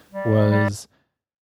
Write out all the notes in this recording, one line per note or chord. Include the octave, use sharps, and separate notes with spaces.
G3
G3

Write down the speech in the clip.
was